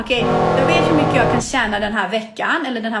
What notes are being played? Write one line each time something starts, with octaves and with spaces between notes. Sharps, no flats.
E2 G#2 B2 D#3